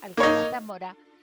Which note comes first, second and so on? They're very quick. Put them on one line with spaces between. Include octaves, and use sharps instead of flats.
A#3 C#5 D#4